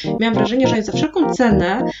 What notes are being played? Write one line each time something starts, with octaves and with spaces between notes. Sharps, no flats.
D#3 G3 A#3
C3 G3 C4 F4 A#4
A#2 F3 D#4 A#4
C3 F3 A#3
F3 A#3 G4 A#4
D#2 D#3 G3 A#3
F3 A#3 D#4